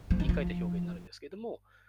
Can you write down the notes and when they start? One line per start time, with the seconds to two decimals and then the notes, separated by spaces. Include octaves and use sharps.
0.11 F3
0.20 D#3
0.29 F3